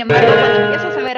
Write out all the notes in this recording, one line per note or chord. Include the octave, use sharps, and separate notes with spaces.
D3
G3
A#3
G#3